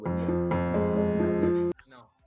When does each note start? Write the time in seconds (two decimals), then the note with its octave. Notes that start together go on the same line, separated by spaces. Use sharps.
0.06 F2
0.28 F3
0.51 F2
0.74 G#3
0.97 G#3
1.20 F3
1.43 F3